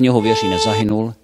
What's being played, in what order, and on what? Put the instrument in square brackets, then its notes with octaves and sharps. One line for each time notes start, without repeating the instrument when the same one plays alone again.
[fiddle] A4